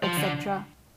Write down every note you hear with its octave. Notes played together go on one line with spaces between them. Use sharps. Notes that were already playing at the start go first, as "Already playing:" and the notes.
F3
D3